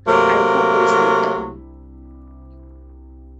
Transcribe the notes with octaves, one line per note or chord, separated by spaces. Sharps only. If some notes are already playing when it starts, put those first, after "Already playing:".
C3 F#3 A3 A#3